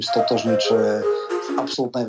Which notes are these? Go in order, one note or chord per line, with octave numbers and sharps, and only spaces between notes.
F5
D#5
C5
G#4
A#4
G#4
F4
C#4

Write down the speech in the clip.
stotožniť, čo je v absolútnej